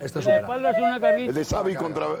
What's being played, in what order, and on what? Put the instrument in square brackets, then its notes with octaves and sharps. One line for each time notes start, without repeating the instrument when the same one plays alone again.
[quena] D#5
F5
E5
F5
D#5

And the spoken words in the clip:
esta es en la una. espalda es una carguita. El de Xavi contra...